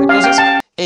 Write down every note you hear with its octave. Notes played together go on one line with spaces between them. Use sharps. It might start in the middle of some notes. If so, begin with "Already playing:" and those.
Already playing: C#4 G4
F5
G5
A5